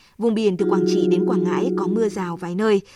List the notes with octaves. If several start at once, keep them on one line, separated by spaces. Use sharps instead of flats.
F#3 D#4 F4 F#4 G#4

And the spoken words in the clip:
Vùng biển từ Quảng Trị đến Quảng Ngãi có mưa rào vài nơi,